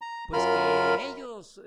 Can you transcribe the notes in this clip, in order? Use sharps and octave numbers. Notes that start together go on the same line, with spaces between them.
A#5
F#2 F4 A#4 B5 F6